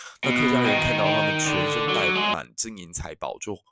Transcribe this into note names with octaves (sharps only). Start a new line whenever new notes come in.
B2
D#3
D#3
D3
F#3
G#3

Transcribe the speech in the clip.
那客家人看到他们全身带满金银财宝，就